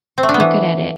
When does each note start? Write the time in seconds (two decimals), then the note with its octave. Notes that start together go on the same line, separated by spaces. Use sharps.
0.18 C4
0.23 A3
0.29 D4
0.34 B3
0.40 E3